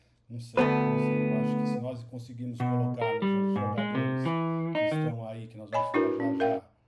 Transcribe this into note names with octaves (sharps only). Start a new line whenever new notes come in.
D2 A3 B3 B4
B2
A#4
G3
G#2
G#3
C3
E3
D#4
D#3
C#5 D#5 G#5 B5
D4 E4 F#4 A#4 B4
C#4
A#4 E5 F5 G5